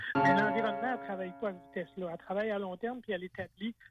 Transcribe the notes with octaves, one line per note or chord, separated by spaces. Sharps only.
C#3 C#4 A5 F6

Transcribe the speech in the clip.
Mais l'environnement, elle travaille pas à cette vitesse-là. Elle travaille à long terme puis elle établit